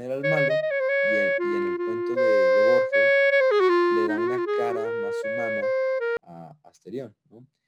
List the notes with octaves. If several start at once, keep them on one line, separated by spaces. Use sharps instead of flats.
C#5
C#5
D#5
D#5
C#5
C5
C#5
F4
F4
C5
C#5
C#5
C5
G#4
F#4
F4
D#4
F4
F#4
F4
G#4
F#4
G#4
A#4
C#5
C5
A#4